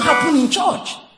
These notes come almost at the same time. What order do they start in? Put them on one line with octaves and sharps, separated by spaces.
D6 B4 F#5 B5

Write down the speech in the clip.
happen in church.